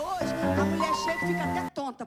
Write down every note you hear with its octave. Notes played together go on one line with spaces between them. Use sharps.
C2
F#2
G3
C6
A#5
B6
F3
F2